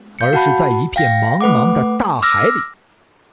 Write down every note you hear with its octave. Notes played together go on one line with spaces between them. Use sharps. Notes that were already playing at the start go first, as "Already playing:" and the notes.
F5 G6 C#7
F#4 F#5 A5 B5
F5 G5 A#6
A3 B4 F#5 D6
D6 E6 F6 A#6